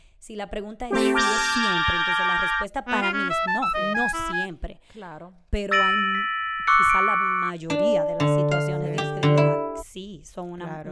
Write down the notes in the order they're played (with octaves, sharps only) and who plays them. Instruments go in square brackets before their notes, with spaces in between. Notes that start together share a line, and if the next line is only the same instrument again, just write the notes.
[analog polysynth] A3 C4 G4
A5 D6 F6 G6 G#6 A#6
[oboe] B3
F4
C#4
E5
A5
E6
D#5
G#5
E4
G#5
[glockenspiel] E6 A6 A#6 D7 D#7 F#7
B6
C#6 D6 E6 F#6 C#7
C#7 D7
[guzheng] D4
D3
F5
G4
D3
E4